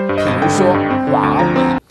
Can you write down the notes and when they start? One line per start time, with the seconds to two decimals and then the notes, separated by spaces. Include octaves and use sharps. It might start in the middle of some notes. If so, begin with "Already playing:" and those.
Already playing: G3 C5
0.09 G2
0.18 D#5
0.26 G#1
0.42 D3 G5
0.58 G3
0.74 G2
0.90 C4
1.07 D3
1.23 D2
1.39 F3 A#5
1.56 C4